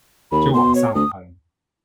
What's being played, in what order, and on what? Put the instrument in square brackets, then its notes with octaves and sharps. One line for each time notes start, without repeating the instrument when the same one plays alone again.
[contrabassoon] D#2 [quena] B5
[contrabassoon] B2 [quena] C6
[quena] C#5
[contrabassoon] D2 [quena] D#6